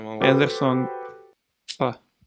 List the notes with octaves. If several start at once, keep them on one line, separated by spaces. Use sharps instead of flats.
F#4 G4 A4 B4 C5